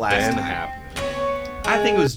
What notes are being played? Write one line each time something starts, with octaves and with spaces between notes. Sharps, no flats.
C4
B3 C#5
G#3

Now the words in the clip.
last been time. happening. I think it was